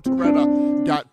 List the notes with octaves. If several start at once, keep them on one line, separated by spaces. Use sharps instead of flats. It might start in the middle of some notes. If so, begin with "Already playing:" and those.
C4
D4